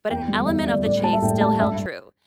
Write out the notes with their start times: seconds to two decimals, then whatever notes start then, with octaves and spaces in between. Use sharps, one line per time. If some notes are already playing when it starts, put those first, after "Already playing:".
0.09 E2 G5
0.28 D3 G3
0.47 E2 E5
0.66 D3 G3 D5
0.85 A2 D5
1.03 G3 A5
1.13 E5
1.22 A2 G5
1.40 G3 A5
1.60 G2 E5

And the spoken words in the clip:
but an element of the chase still held true,